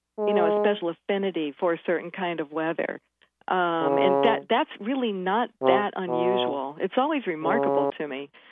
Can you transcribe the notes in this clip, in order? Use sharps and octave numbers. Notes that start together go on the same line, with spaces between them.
G#3
C#3
C3
B2
C#3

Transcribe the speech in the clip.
you know, a special affinity for a certain kind of weather. Um, and that that's really not that unusual. It's always remarkable to me,